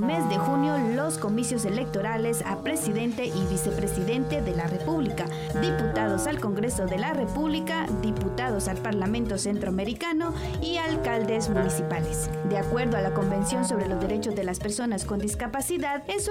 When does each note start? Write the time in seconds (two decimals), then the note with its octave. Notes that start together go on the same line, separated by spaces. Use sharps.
0.02 F#3
0.09 E3
0.87 D#3
2.43 F#2
2.62 F#2
2.81 D#3
3.20 D#3
5.53 D#3
5.92 A2
6.31 B2
6.50 D#3
6.70 F#3
6.89 E3
7.08 F#3
7.86 B2
9.41 E2
10.19 B2
10.38 B2
10.58 G2
10.86 B2
10.97 C3
11.35 E3
11.45 D#3
11.54 C3
11.64 D#3
13.30 E3
13.49 F#3
13.68 F#3
13.88 A2
14.07 G2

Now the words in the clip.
mes de junio los comicios electorales a presidente y vicepresidente de la República, diputados al Congreso de la República, diputados al Parlamento Centroamericano, Americano y alcaldes municipales. De acuerdo a la Convención sobre los Derechos de las Personas con Discapacidad, en su